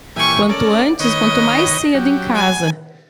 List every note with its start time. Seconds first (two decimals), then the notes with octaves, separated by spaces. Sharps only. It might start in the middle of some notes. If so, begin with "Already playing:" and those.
0.16 A#2 E3 G3 G#5 C#6
0.49 C#4 A4 A#4 D5
0.99 D#3 B4 C#5 D#5
1.94 F#3 G4
2.34 G#5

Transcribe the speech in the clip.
Quanto antes, quanto mais cedo em casa,